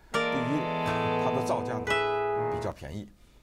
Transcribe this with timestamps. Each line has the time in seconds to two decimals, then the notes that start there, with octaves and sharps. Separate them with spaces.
0.14 E3 G#3 A#3 A4 A#4 D5
0.52 B3
0.87 A2
1.87 G#4 B4 E5
2.36 A#2 D#3